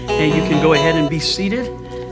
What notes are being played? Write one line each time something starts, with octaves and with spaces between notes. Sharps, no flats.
G#3
F#2
C#3
E4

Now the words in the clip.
Hey, you can go ahead and be seated.